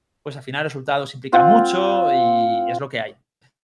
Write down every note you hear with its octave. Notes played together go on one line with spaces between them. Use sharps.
C4 F4 F#5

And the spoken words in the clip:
pues al final resultados implican mucho y es lo que hay.